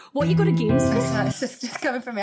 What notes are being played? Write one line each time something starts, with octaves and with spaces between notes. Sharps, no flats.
E3
C3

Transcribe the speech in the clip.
What you got against it? So uh, it's just, just coming from me.